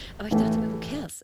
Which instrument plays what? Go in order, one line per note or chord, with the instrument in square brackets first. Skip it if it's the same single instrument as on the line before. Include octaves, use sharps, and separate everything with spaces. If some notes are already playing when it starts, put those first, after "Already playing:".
[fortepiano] A2 E3 A3